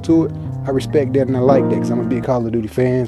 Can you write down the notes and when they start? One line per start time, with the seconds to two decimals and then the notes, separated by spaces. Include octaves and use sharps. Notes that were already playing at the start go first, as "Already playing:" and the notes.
Already playing: G2
0.10 D#3
0.45 C3
0.73 G2
0.80 A#2
1.47 F3 A#3 D#4 A#4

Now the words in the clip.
to it. I respect that and I like that because I'm a big Call of Duty fan.